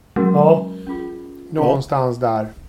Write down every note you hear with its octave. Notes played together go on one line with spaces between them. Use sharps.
F#3 G#3 C#4 F#4 A#4
C#4 F4 G#4
C#4 F4 G#4